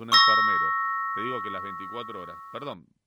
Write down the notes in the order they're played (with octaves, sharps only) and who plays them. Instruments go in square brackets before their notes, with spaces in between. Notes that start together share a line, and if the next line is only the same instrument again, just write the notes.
[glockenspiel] C#6 E6 A#6